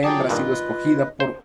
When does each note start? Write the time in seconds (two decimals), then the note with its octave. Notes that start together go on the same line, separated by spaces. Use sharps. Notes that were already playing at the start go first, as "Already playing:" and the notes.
0.04 F#3 F4 G#4 D5 G5 A5
0.29 G2 A#2 D#3 B4 D#5
1.20 C5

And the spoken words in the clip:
hembra ha sido escogida por